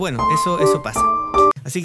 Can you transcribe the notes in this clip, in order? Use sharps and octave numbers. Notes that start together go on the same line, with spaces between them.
A3 C6
D4 G4
A3 D6
D4 G4 D6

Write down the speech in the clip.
bueno, eso, eso pasa. Así